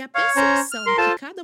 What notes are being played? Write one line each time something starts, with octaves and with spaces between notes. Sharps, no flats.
C#5 F5
C#4 C5 A#5
F6
A#4 C6
F4 A4 C5 A5